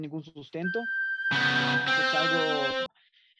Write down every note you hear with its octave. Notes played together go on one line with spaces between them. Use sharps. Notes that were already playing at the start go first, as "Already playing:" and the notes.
G6
C#3 B3
C4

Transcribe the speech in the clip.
ningún sustento, que es algo